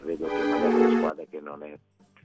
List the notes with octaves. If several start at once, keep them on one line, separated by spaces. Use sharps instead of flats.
D4 G#4 B4 G5
A#3 F#4 G#4 A4